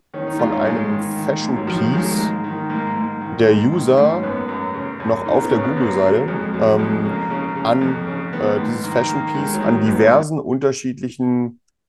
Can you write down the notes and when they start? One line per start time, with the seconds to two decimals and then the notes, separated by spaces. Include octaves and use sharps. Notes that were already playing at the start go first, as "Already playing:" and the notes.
0.14 D#3 C#4
0.27 D#4
0.39 G#2 F4
0.52 C#4
0.65 G#2 G#3
0.91 D#3
1.16 D#3
1.42 G#2
1.56 F#3
1.67 D#3 F3
1.80 F#3
1.93 D#3 G#3
2.06 A#3
2.18 G#2
2.44 D#3
2.70 G#2 A#3
2.96 G#2
3.21 D#3
3.47 G#2
3.72 D#3
3.98 G#2
4.16 C#4
4.23 F#2 B3
4.49 F#2
4.74 C#3
5.00 F#2
5.25 C#3 D#4
5.38 B3
5.51 C#3 C#4
5.64 B3
5.76 F#2 A#3
5.94 F#3
6.02 C#3
6.11 F#3
6.28 F2 G#3
6.53 F2 F#3
6.79 F2 G#3
7.05 C#3 A#3
7.30 C#3 A#3
7.56 C#3
7.81 F2
8.07 C#3
8.32 D#3 B3
8.58 G#2
8.84 D#3 A#3
9.09 D#3 A#3
9.34 D#3 G#3
9.53 F#3
9.60 D#3 G#3
9.86 G#2 B3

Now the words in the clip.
von einem Fashion Piece der User noch auf der Google-Seite ähm, an äh, dieses Fashion Piece an diversen unterschiedlichen